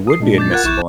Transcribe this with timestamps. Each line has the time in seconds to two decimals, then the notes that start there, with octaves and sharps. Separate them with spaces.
0.07 D#6 C7
0.20 A#2 G#3 D4
0.38 D6 G6 A6
0.51 F4 A#4 F#5 F#6 G#6
0.64 A#1 E4 C#6 G6 E7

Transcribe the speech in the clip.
would be admissible